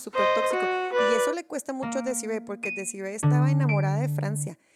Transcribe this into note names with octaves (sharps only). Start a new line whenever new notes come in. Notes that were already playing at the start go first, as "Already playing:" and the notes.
C5 D#5
F#4
B4 D5
A#3
D#7
D3
D7